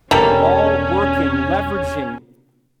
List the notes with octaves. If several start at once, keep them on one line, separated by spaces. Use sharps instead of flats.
E1 G3 A#3 C#4 A4